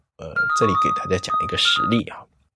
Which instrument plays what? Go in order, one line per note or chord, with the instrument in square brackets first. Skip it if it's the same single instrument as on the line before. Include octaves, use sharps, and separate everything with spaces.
[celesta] F6
D#6
C#6
D#6
D#6
F6
D#6